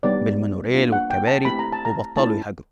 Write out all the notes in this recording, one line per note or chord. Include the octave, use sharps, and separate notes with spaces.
G3 B3 D#4 G4 D5
A#3 D4 F4
F#5
G5
A5
A3 C4 E4 G4 B5
A#5
A5
A#5
A3 C#4 E4 A5